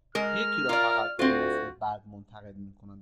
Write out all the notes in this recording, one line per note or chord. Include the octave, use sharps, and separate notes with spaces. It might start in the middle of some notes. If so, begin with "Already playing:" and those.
G#3 A#4 F6
F4 A#4 D5
D2 C4 F4 F#4